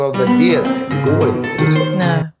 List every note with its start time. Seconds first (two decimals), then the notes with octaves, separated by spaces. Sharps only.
0.14 G3
0.27 B3
0.49 C2
0.65 C4
0.91 C#3
1.06 G#2
1.21 B2
1.44 A4
1.58 D#3
1.76 C5
2.02 C#3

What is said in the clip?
man värdera det? Det går inte. Liksom. Nej,